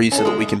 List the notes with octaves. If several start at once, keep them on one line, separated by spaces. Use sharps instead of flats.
C#4
A4
G#3